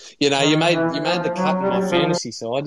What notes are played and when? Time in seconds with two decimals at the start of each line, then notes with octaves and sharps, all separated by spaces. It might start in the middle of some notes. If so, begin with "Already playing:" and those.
0.39 D#3
0.72 E3
1.04 F3
1.36 F#3
1.61 G3
1.68 F#3
1.91 F3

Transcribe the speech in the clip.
you know, you made you made the cut in my fantasy side.